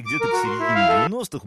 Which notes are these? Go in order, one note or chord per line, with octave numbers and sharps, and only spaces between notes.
D6
A#4
F#4
C6
E4
F5
A4